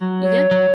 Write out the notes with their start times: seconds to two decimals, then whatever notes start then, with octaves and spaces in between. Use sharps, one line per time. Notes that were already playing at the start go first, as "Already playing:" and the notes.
Already playing: F#3
0.21 C#5
0.51 F#3